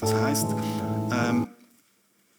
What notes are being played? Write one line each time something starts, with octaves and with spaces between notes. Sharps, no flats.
A2 A4
E3 G#3
A2
E3 G#3